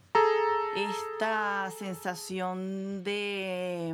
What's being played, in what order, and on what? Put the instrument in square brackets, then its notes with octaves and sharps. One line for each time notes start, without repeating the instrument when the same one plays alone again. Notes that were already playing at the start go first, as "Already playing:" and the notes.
[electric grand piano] G#4 A4 A#5